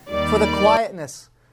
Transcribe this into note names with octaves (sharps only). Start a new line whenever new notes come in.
D#2 D#3 G3 D5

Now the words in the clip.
for the quietness